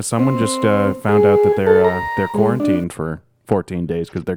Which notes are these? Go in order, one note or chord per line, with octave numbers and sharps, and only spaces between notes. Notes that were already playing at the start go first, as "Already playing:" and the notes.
C4
G#4
A4
A#5
G#3
D4